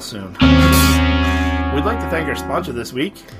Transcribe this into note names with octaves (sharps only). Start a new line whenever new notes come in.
D#2 F#3 C4 C#4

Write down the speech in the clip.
soon. We'd like to thank our sponsor this week.